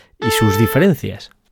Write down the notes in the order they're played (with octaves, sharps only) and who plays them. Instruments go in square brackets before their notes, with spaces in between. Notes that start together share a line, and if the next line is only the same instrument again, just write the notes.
[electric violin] A4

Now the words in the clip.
y sus diferencias?